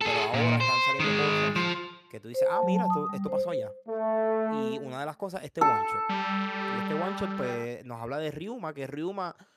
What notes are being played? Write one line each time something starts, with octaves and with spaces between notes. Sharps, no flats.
G#4 A4
A#2
C5
D#3 G#3
F3
C5
A5
F#3
A5
D#6
G3
C5
A3
A4
G3